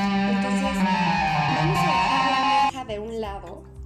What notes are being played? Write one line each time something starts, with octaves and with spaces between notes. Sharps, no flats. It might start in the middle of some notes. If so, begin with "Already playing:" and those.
Already playing: G3
F#3
F3
E3
D#3
D3
D#3
F3
F#3
C#4
C4
C#4